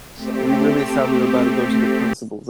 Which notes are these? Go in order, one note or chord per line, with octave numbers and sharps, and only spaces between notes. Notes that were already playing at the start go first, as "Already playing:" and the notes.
A3 C4 G4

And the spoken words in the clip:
So We really thought we were about to go to the principal's